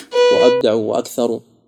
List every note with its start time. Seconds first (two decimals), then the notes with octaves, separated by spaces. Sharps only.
0.13 B4